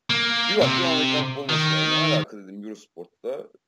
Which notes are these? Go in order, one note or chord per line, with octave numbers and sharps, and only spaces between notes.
A#3
C3
D#3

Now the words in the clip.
Bir baktım Amerikan futbol maçı var. Ne alaka dedim Eurosport'ta.